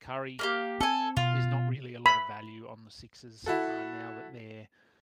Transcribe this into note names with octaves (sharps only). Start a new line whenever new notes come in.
A#3 E4 G4
C4 A4 G#5
B2 F4
B5
E4 F#4 A4